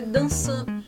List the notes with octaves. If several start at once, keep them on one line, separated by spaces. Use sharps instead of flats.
D#3
D#2
A#2
G#3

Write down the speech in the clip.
dançando.